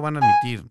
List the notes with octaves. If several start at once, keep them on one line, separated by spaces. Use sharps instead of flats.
G#5